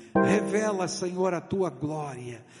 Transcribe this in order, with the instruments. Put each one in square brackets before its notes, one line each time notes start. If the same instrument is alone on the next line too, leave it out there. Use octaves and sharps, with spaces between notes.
[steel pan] G3 E4 A#4 C5 G5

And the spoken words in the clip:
revela, Senhor, a tua glória,